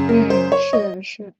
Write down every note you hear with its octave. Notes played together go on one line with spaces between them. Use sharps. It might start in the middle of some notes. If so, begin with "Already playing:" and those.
Already playing: F#2 C#3
A#4
C5
C#5
D#5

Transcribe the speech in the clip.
嗯，是是。